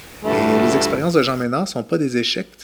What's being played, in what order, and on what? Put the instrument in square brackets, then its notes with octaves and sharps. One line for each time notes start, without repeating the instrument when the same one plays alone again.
[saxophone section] D2 G2 E3 A3 F4